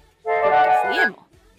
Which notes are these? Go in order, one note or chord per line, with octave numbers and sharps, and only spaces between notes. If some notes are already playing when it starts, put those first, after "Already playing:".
A4 C5 D#5 F5
D5 A5
D#5 F#5 A5
G#5
B4 F5
A4 F#6 G#6